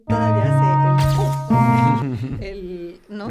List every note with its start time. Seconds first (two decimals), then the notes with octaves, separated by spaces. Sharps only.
0.10 A2 D#4
0.44 C#3
1.50 B2 A3 A#3